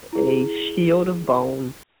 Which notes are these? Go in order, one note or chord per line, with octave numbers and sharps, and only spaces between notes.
E4 G#4